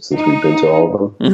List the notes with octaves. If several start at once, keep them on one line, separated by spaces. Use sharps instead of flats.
D#4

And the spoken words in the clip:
since we've been to all of them.